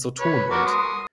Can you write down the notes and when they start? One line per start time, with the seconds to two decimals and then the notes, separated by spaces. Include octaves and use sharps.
0.20 B4 C#5
0.51 F#4 A#4 D6
0.66 C6 D#6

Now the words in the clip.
so tun. Und